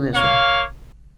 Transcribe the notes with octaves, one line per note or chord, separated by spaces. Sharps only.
A#3 C#5 F5